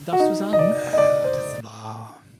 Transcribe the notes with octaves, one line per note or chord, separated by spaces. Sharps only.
F#4
D#4
D#5
D5
D#5
D5
C5